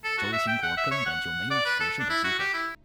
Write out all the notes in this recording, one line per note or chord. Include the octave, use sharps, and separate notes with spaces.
A4
F#4
E5
G5
F#5
E5
C#5
F#5
D5
B4
A4
D4
E4
F#4
G4
E4